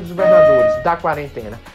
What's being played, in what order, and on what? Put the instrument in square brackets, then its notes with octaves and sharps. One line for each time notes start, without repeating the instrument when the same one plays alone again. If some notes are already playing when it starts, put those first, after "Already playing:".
[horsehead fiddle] D#5